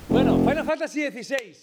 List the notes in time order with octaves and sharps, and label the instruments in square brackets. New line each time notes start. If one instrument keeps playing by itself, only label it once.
[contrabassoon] F1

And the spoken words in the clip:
Bueno, Final Fantasy XVI.